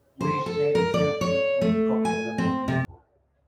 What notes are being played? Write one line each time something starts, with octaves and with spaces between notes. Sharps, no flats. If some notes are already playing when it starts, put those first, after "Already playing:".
C5
A4
A#4
D5
C#5
A3
G#5
C4
C3